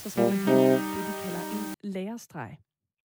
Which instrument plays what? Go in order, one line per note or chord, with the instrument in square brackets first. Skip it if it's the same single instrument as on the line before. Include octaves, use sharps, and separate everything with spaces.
[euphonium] A#2 [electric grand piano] G3
[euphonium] C3 [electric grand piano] D#4